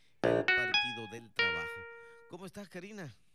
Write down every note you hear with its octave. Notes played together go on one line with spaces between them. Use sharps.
A#1
F#4
G#5
A#4